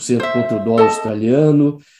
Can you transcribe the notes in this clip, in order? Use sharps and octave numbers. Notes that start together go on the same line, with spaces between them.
C5 E5
A4 D#5 A5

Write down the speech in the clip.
contra o dólar australiano,